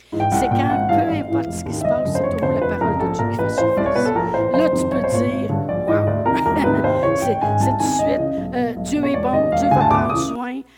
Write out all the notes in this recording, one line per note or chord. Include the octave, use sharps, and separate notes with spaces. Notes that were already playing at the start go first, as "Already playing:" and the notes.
G#2 E3
G5
C2 F#5
A#2 G5
G#1 F#5
G2 E3 F5
A1
A2 E3
F1
D#2 D#3
E5
G1 D#5
F#2 D3
C5
F1 C#5
F2 D3 C5
F1 B4
F2 C#3 A#4
A#1 A4
A#2 A#4
A1 B4
A2 E3 C5
C2 D5
C#5
B2 B4
A4
A#1 A#4
A2 E3 C5
F#1 C5
F2 C3 D#3
B1 C#5
C5
A#2 C#5
G#1
G2 D3
A#1 D5
G#2 E3 D#5
D2 D5
C3 A#4
D#3
E1 A#4
D2 C3 D#3 B4
D#2 C5
C#3 E3 C#5
A1 G5
G#2 D#3 G#5
C2 A5
C3 D#3 G#5
C#2 D#5
C#3 E3 D#5
B1
B2
B1
B2
C#5
E1 D5
D#2 D#3 D#5
E1 F5
F5
D2 D3 G#5 A5
D2 D6
C#3 E3 D#6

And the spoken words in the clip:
C'est quand, peu importe ce qui se passe, c'est toujours la parole de Dieu qui fait surface. Là, tu peux dire, wow, c'est tout de suite, euh, Dieu est bon, Dieu va prendre soin,